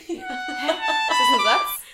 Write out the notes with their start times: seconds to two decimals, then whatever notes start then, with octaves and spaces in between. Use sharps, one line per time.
0.21 F#5
0.80 A5
1.09 B5
1.39 D6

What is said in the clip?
Ja. Hä? Ist das ein Satz?